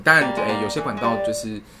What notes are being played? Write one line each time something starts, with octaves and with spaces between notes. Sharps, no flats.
G3 A#3
G#3
G3 A#3
E3
G#3
G3